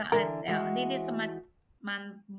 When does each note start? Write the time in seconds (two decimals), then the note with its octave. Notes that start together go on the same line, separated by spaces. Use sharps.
0.12 D3 E3 A#4
0.48 E3 G#3 F#4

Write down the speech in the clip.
Så att, ja, det är det som att man,